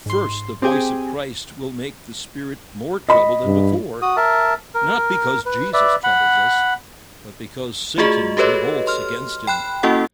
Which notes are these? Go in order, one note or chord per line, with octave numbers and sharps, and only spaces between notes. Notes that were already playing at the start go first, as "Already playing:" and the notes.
G#2 C6
C4 G4 G#4 G5 G#5
D#5 B5
G2
F#4 D#6
A#4 E5 A5
A#4
B4
B4 D5 E5
F#5 B5
A3 F4 F#4 G#4 D#5
F#4 G4 A4 B4 C#5 D#5
C6 F6
G5 B5 F#6
A#3 C#4 E4 F#4 A4 F#5